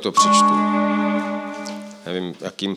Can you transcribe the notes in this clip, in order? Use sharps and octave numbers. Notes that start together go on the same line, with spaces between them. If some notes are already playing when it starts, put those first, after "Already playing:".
G#3 D4 C#6